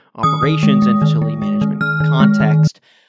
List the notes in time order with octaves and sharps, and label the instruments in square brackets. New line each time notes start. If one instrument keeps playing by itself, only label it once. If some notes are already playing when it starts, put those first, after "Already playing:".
[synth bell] D#3 D#6
D#3
G#3
G#3
D#3
G#3
G#3
D#3
D#3 F6
D#3
G#3
D#3